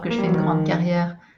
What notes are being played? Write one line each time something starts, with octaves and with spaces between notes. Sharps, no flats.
A#3
G3
F#3
D#3